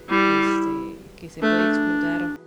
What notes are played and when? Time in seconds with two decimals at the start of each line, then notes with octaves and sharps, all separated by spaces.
0.10 G3 E4
1.42 A3 D4